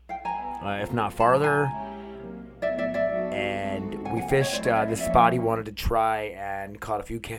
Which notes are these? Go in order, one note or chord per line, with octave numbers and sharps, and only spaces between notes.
F5 G5
G3 B3 E4 G#5 A#5
B2 G3 C4 F4 A4
A#2 F#3 A#3 A5 B5
G#5 A#5
G#3 C#4 E4 G4
C3 D#3 F#3 A#3
A2 F#3 B3 D5 E5
D5 E5
D5 E5
F#3 B3 D#4 F#4 A4
G#3 C4 D#4 F#4 A4
C3 F3 A#3 F#5 G#5
F#5 G#5
F5 G5
C#5 D#5
F#3 A3 C4 E4 C5 D5
C#5 D#5
D5 E5
D#5 F5
F3 A#3 C#4 D5 E5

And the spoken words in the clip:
uh, if not farther. And we fished uh, this spot he wanted to try, and caught a few ca-